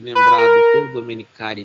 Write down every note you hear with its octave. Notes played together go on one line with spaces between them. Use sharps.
B4
B4
A#4